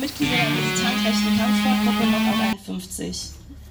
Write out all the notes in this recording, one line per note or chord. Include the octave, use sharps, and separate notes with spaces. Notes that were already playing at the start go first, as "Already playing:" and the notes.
D3
F3
D3
F#3
G#3
A3
A3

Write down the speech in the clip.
Mitglieder der militant rechten Kampfsportgruppe Knockout 51.